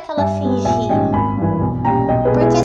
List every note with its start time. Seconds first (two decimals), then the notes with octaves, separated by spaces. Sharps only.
0.17 G2 E5 G#5
0.41 G3 B3
0.65 A#1 E5 G#5
0.89 G#2 D#3 G3 C#4 D#5 G5
1.13 G#1 G#5 B5
1.37 G2 E3
1.61 B1
1.85 A#2 G3 C#4 G5 A#5
2.08 B1 D#5 G5
2.25 G#4 B4
2.32 B2 G#3
2.40 E4 G#4